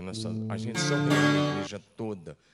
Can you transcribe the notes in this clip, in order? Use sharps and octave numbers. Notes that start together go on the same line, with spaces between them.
A2
D3 F3
B2 C#4 D4